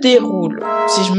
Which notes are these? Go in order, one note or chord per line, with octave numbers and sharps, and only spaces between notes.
A3 D4
G#3 A#3 G#4 E5 A#5 C6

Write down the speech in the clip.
déroule, si je ne